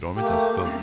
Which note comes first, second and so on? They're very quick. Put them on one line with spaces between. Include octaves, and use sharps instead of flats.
G4 A#3 A3